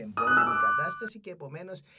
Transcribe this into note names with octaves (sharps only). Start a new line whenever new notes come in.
D#6
F#6
E6
D6